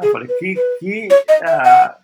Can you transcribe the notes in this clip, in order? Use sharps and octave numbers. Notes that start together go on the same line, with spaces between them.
G#4
B4
B4
C#5
D#5
E5
F#5